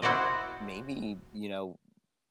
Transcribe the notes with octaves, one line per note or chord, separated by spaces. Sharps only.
E4 F#4 C5 D5 D#5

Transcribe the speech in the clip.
Um, maybe you know,